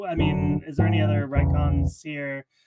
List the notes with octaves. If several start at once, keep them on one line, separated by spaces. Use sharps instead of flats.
F1 F#2 D3 F#3
G#2 F3
B1 E2 C#3